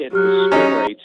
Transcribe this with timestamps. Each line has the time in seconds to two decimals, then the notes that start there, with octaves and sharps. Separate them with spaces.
0.13 F#3 G4 F6 F#6
0.52 C#4 D#4 A#5